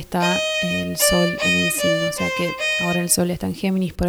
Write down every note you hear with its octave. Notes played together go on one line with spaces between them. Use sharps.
D#5
D5
D#5
D5
C5
D#5